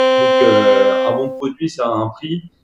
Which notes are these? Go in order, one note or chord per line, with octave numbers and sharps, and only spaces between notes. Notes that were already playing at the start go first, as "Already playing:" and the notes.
Already playing: C4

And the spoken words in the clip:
Donc, euh, un bon produit, ça a un prix.